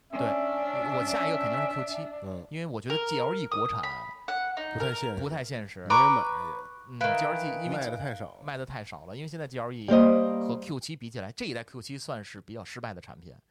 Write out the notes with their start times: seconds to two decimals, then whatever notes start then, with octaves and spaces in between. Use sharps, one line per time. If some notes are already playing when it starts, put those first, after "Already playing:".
0.13 C#4 D4 E5
2.90 A#4
3.52 D#6
3.83 B5
4.28 F#5
4.57 D#4
4.80 A#4
5.90 B4 A#5 C#6 D6 F#6
7.01 D#3 E3 F5 F#6 D7
9.88 G3 A#3 C5 D#5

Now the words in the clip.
对。我下一个肯定是 Q 七，嗯，因为我觉得 GLE 国产 不太现实，不太现实，没人买也。嗯，GLE 因为卖的太少，卖的太少了。因为现在 GLE 和 Q 七比起来，这一代 Q 七算是比较失败的产品。